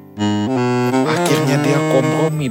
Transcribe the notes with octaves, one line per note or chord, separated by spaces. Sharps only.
G#2
C3
B2
C3
D#3
F3
D#3
C3
D3
D#3
D#3